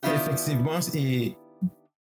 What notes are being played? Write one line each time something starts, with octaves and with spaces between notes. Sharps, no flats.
D#3 B3 D4 E4 F4 G4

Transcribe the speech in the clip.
effectivement. Et